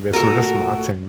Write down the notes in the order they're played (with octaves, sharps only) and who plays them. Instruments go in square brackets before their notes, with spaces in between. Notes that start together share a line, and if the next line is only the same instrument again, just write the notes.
[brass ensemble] A#2 A3 F#4 [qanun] A4 A#4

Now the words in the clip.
Wer soll das smart sein?